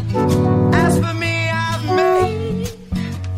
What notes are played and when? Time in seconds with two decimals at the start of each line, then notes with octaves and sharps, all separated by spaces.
0.15 F#2 D3 F#3 B3 A4
0.45 F#4
0.73 F4
1.89 F#4